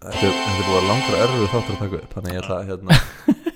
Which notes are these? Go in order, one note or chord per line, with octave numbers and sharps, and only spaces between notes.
A3 C4 F#5 C6 G6 C#7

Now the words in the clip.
Þetta, er, þetta er búið að langur og erfið þáttur að taka upp þannig ég ætla hérna,